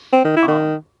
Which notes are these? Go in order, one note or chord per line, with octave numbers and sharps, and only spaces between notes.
C4
D#3
E4
D#3